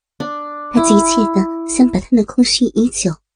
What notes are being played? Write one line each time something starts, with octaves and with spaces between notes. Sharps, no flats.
D4
E4